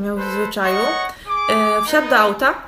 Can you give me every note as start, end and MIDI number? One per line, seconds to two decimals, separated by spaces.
0.16 0.48 69
0.16 0.48 71
0.16 0.48 72
0.64 1.06 73
0.64 1.06 75
0.64 1.06 78
0.64 1.06 85
1.27 1.84 68
1.27 1.84 86
1.87 2.29 59
1.87 2.29 63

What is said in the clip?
miał w zwyczaju. Wsiadł do auta,